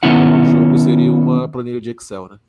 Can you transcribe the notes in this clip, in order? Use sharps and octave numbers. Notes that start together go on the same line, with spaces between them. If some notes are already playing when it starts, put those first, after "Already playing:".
D#3 B3 C#4 E4 F#5